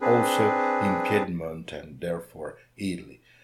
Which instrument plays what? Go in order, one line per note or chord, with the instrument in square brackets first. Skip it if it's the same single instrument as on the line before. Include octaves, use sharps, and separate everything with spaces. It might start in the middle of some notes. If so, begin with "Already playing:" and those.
[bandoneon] C4 D4 G#4 B4